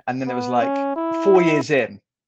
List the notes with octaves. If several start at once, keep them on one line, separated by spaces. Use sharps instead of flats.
B3
C#4
E4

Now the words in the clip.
And then it was like four years in,